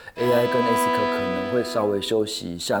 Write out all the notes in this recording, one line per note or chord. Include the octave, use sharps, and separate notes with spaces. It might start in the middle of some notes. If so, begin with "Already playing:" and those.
B3 E4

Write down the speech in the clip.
AI 跟 S 科可能会稍微休息一下。